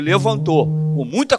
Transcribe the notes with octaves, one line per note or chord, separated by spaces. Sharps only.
C#3
D#3